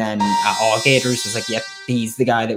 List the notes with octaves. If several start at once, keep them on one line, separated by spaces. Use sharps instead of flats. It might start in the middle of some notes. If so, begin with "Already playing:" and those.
G4 A#5